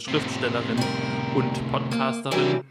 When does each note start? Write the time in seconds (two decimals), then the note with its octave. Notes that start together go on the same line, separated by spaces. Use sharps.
0.07 A2 C3
0.77 G3 A#4
1.91 A#3
2.31 E3 F#3 G3 D4 A#4